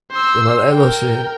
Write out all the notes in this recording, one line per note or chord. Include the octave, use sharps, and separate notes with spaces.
C5 E6
A#4 G5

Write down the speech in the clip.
זה מראה לו ש...